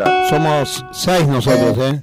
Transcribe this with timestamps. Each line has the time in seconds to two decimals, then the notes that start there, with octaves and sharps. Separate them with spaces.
0.06 F#4
1.47 D#3 C4 C#5